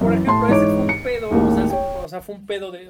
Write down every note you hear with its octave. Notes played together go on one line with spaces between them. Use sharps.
F#2 E3
A2 A5 C6
G#2 E3 D#4 C#5 D6 D7
C#7
A1 D#2 G#3 A#3
C#5 G5